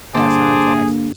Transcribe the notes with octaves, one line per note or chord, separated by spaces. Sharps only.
G2 D3 A#3 G#4 C5 A5 D6